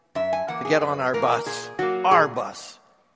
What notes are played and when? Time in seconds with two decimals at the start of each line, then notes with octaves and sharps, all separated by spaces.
0.15 F#2 E5
0.33 G#5
0.48 E3 A#3 F#5
0.65 G#4
0.81 F#2 B4
1.13 E3 A#3 A#4
1.46 A#2 G#4
1.79 F#3 A#3 F#4
2.11 A#2 G#4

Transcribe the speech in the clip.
to get on our bus, our bus.